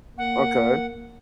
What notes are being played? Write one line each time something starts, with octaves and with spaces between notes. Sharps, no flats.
A#3 F#5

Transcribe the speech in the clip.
Okay.